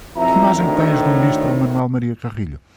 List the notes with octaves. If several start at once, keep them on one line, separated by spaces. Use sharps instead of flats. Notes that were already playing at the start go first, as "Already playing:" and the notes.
B1 F2 B2 E4 E5 A#5
D2 A2 D#3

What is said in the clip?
Que imagem tens do ministro Manuel Maria Carrilho,